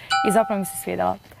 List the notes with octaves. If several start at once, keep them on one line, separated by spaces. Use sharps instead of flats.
G5 E6 F#6 F#7